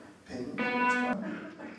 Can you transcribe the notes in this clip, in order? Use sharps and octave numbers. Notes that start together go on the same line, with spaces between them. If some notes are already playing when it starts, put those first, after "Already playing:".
B3